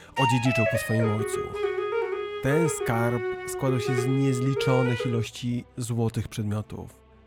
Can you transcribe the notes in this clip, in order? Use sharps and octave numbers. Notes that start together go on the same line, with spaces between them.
A#5
G#5
E5
C#5
D#5
A#4
G#4
F#4
G#4
G#4
F#4
G#4
A#4
F#4
G#4
A#4
G#4
F#4
G#4
F#4
G#4
A#4
B4
G#4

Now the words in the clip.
odziedziczył po swoim ojcu. Ten skarb składał się z niezliczonych ilości złotych przedmiotów